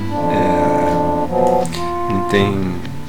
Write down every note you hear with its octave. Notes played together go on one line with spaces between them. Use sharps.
F2 D4
B2 F3 F#3
F4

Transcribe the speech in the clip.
É, não tem,